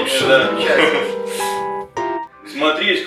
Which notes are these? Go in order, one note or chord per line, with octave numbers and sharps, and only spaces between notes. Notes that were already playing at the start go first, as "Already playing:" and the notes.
D3 G4
G3 G#3 B4 E6
A#4
G4 G#5 B5
E4 F4 G4 A#5